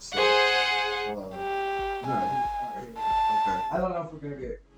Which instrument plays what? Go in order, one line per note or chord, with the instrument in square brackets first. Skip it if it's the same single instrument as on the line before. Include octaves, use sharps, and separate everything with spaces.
[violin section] G#4 C5 F#5
[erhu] G4
G#5
A5